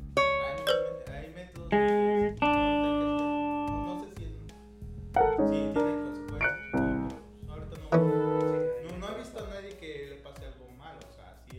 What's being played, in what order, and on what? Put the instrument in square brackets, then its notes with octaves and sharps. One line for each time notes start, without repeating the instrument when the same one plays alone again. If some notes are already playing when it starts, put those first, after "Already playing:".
[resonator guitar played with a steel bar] C#5
[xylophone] B4 C5 D5
[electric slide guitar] G#3
D4
[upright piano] A4 A#4 F#5
G#3 C#4 D#4
D4 A#4
F#6 C#7 D7
C2
[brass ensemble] D#3 A4 [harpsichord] E3 C#4 [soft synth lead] B4